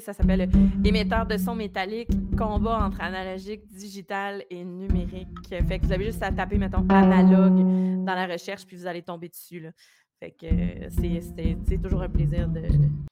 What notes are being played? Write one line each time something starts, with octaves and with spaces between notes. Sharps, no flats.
F#3
G3
F#3
F#3
G3
G3
G#3
G3
F3
E3
E3
F3
F#3
G3
F#3
G3
F#3
F3
F3
F3
E3
D#3
D3
E3
D3